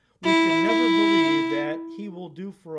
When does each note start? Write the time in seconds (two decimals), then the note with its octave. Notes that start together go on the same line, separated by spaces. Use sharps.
0.25 E4
0.66 E4